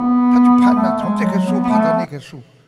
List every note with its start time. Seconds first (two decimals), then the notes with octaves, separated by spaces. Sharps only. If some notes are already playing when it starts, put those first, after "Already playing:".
Already playing: B3
0.76 A3
0.99 G#3
1.23 F#3
1.47 B3
1.64 B3
1.70 A3